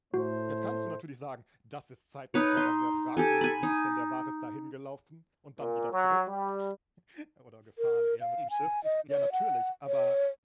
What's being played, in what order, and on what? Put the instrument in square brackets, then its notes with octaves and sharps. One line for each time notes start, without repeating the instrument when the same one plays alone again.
[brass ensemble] A2 A3 C5 [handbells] F#4
[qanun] D#4 B4 C#5
C6
G4 A4 G#5
G#5 B5
D#4
[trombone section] A#2
F#3
G3
[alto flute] A#4
F5
G#5
D#5
C#5
F#5
C#5